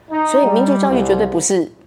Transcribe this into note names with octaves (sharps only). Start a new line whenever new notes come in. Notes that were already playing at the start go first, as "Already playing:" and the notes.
D#4
G3
C2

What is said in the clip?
所以民族教育绝对不是